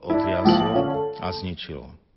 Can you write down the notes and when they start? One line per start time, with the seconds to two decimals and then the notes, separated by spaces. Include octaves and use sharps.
0.10 D4 E4
0.45 A#1 F3 F#7
0.74 D3 C#4 F4
0.94 A4